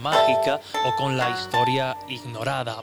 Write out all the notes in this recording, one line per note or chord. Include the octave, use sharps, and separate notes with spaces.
G3 A4 C5 E5
A4
F#3 F#4
A5